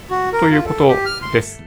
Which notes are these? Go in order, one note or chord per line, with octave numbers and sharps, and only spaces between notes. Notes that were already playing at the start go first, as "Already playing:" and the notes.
F#4
A#4
F4
A4
G4
F6
C6